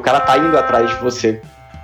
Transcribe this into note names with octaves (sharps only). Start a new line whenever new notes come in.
C4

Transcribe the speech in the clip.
cara tá indo atrás de você.